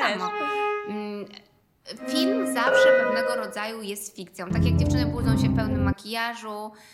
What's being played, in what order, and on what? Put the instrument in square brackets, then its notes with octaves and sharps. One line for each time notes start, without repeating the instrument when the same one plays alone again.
[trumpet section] G#4
[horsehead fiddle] C4 D#5
[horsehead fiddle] B4 D#5 [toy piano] C5
[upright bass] F1 [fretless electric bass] E3 G#3
[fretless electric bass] C#2 D4
[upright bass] C#2 [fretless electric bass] G2 C3
[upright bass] F1 F2 [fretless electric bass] C4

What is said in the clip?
samo. Mm, film zawsze pewnego rodzaju jest fikcją. Tak jak dziewczyny budzą się w pełnym makijażu,